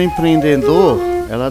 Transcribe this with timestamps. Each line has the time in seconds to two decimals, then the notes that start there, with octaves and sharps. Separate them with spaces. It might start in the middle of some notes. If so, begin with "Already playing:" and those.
0.06 G#5
0.17 F#5
0.28 F5
0.39 C#5
0.61 G#4
0.72 G#4
0.83 F#4
0.94 F4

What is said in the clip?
Empreendedor, ela